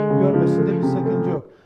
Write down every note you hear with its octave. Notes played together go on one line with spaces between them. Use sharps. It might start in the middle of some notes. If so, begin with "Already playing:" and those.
Already playing: D3 G#3
C#3
F3
A3
C3
A3